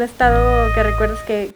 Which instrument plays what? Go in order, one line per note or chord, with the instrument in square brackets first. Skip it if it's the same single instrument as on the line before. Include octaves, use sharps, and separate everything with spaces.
[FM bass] A1 [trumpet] D#5